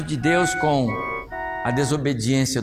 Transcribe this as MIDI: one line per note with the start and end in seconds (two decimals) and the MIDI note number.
0.24 0.68 78
0.88 1.20 36
0.88 1.20 42
0.88 1.20 53
0.88 1.20 83
0.88 1.20 85
1.30 1.94 64
1.30 1.94 66
1.30 1.94 78
1.30 1.94 82